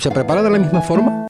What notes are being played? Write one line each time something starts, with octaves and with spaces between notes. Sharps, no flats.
E2 F5
C#5
E3 D5
G#5
A3 A5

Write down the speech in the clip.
¿Se prepara de la misma forma